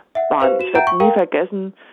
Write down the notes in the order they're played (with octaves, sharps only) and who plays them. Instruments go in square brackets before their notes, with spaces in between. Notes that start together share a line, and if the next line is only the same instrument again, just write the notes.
[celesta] E5 F#5
G4 B4 C5 F5
F#4 E7
E5 F#5 G5 A#5 G6 D7
C#6
A#4 F5 G5 A#5